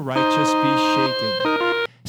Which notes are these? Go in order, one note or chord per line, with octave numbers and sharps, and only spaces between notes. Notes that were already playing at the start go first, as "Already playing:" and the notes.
D#4 C5
C5
C5
D#4 A#4
F4